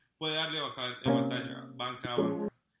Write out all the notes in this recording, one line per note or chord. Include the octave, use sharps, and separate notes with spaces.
C3 A#3 C#4
F3 G#3 C#4